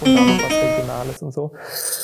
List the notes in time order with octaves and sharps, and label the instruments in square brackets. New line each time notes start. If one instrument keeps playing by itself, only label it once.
[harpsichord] C4
B3
F#3
A#4
D#4